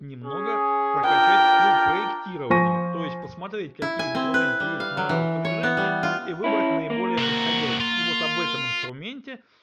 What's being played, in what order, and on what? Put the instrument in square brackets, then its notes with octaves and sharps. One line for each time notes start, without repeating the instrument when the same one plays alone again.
[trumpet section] C#4 G#4
[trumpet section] D4 F4 A#4 [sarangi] G5
[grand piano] F3 C5 G#5 C#6 A#6 D#7
[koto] E4
G#5
C4
B4
G3
F5
F#3
E3
C#5
B3
G3
F4
[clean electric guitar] C#4 E4
A#3
[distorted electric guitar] C3 F#4
F4